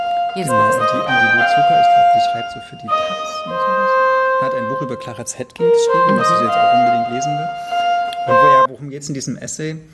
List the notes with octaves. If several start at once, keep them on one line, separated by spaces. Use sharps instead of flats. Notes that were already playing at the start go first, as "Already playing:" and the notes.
Already playing: F5
C5
D#5
G5
F5
D#5
C5
A#4
C5
D#5
F5
F5
F5
C5